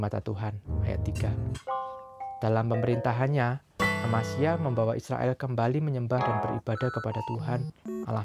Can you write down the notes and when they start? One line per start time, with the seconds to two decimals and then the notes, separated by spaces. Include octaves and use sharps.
0.65 G1 D#2 G#2
1.15 C2 F2 A2 C3
1.67 C5 G5 C6 D6
2.20 G5
2.74 A4 B4 D5 E5 F5
2.91 E4 C#5 D5
3.80 G2 E3 G3 A4 B4 C#6 B6
6.18 E3 F#3 G#3 G#4
6.75 E6 F#6
7.12 A5 A#5
7.39 D#3
7.86 A3 F#4